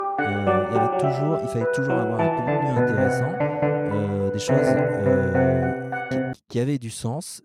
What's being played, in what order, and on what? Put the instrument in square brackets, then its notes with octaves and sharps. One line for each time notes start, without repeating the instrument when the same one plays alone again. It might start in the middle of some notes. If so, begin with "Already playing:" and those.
Already playing: [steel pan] G4
[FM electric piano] D3 [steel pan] F#5
[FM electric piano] F#3 [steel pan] D5
[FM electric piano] F#3 [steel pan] G4
[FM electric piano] F#3
[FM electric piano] G3 [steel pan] E5
[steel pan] E5
B4
[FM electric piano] F#3 [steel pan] E4
[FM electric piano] E3 [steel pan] A5
[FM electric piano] D3 [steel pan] A5
[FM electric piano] B2 [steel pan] B4
[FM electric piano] C3
[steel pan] F#5
F#5
[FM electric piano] D3
[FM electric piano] D3 [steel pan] B4
[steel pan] B5
B4
[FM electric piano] C3 [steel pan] B4
[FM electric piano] D3
C3
[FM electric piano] D3 [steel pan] B4
[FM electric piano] C3 [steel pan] B4
[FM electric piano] C3 [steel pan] F#5
[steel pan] F#5
F#5
[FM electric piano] C3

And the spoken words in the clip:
Euh, il y avait toujours, il fallait toujours avoir un contenu intéressant, euh, des choses qui, avaient du sens.